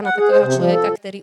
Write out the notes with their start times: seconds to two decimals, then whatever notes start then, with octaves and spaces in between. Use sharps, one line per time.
0.05 F#5
0.18 G#4
0.30 C5
0.42 C3
0.55 F3
0.72 A4